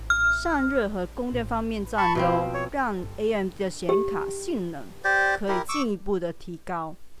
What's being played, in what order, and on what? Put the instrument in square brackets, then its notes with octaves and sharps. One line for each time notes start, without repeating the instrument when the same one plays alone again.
[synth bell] F6
[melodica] A5 B5 C#6
[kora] B2 F3 C4 [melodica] E4
[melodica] C#5
[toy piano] G4
[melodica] G4 C5 D5
E4 G4 A#4
C#6 D6 E6